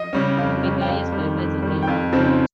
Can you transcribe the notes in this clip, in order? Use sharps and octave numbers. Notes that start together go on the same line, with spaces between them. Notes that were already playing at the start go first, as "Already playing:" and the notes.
Already playing: D#5
C#3 G3 C#4
F2 F5
C#3 G3 C#4
G5
F2 F5
G3
D#3
F2
G3
D#3
G5
F2 F5
C#3 F3 C4 D#4